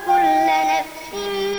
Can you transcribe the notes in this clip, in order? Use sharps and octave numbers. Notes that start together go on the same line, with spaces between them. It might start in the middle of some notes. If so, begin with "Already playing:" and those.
G5